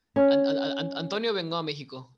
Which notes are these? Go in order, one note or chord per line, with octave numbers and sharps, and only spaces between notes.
C#4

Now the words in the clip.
Antonio vengó a México.